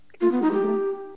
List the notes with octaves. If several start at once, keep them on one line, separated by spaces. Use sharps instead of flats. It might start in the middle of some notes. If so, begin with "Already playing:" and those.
F4
B3
D#4
G4